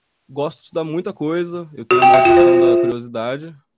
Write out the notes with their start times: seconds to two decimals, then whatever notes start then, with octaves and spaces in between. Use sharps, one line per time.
1.91 F#4
2.02 G5
2.14 E5
2.25 F4
2.37 C5